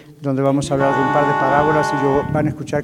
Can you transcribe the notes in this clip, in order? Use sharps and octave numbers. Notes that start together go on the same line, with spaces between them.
G#3 D4 F#4